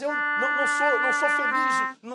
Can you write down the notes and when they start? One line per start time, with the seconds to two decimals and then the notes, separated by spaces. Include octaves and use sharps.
0.03 D4
1.52 C4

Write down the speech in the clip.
eu não, não, sou, não sou feliz, não,